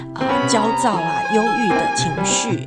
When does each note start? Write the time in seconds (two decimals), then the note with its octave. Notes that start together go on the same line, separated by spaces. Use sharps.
0.21 C4
0.29 B3 C#4 B5
0.64 A#5
1.00 G#5
1.70 A#3 C4
2.17 G3